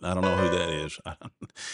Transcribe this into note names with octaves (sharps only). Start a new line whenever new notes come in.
B4 C#5
C5 D5